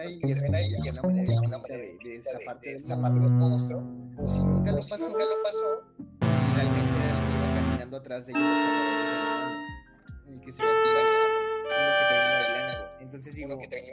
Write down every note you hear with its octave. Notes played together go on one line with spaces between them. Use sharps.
C#3
G2
D#2
F#3
A#2
B2
F#1
E4
A4
A4
E2 A2 C3
A3 D4 A#4 E5 A#5 E7
A4
D5 G5